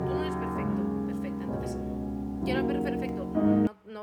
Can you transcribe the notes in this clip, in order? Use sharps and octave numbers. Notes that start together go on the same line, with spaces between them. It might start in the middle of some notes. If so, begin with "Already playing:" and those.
Already playing: D#2 C#3 F#3 A#3 D#4
C#3 G#3 C#4
C#2 B2 G#3 C#4
D#2 C#3 F#3 A#3
G#2 D#3 A#3 D#4